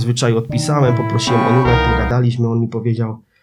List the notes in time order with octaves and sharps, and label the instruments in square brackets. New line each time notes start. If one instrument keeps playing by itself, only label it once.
[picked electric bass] D3 D#3
[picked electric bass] A2 [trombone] E4
[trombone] C#3 [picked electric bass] B3 [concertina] G5 B5 C#6
[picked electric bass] C2 E3 [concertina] B3 D#4 F5 [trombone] A#4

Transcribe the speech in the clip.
zwyczaj, odpisałem, poprosiłem o numer, pogadaliśmy, on mi powiedział,